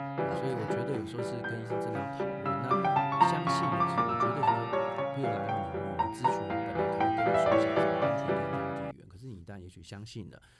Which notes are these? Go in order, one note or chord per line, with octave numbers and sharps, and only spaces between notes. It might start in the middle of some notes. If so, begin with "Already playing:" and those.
Already playing: C#3
E3 G3
C#3
E3 G3
A2
E3 G3
A2 G6
E3 G3
C#3
G3
C#3 E6
G3 D6
G5
C#3 A5
C#6
F3 A#5
C#3 C#6
C#6
F3
D6
A#2 D6
E6
G3 D6
A5
A#2 A#5
G3 C#5
C#3 C#5
E3 G3 F5
C#3 G5
E3 G3
A2 A#5
E3 G3 A#5
A2 F5
E3 G3
A2 G5
F5
E3 G3
E5
D5
A2 C#5
E3 G3 D5
C#3 D5
E3 G3
C#3